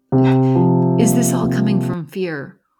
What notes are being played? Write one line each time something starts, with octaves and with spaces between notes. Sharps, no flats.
C3
F3
A#3
C3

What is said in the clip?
Like, is this all coming from fear?